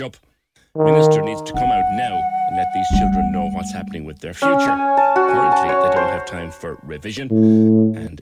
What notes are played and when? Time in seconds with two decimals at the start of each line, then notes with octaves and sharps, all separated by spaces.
0.77 D#3
1.54 E3 G3 F#5
2.90 G3 A3
4.42 C#4
4.68 G#5
4.97 A5
5.16 F#4
5.28 G#5
5.52 A5
5.69 C#5
5.96 C5
7.31 A2